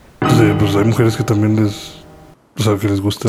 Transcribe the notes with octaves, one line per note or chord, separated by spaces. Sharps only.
E1 D#3 D#6